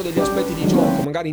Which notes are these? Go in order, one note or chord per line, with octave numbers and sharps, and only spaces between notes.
G3 C#4 D4 G4
B4
D#3 F#3 G#3 D4
A#3 C4 C#4 E4 B4